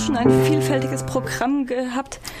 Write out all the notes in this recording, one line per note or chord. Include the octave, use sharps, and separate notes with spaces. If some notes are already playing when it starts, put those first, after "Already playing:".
Already playing: A2
C3